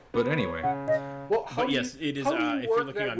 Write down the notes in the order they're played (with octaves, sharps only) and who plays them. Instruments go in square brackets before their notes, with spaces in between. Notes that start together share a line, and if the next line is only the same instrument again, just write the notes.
[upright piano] B3
C#5
[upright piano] C#3 [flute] F#5
[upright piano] C#3 [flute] D#5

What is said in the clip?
But anyway, well. How But do yes, you, it is, How uh, if you're work looking that on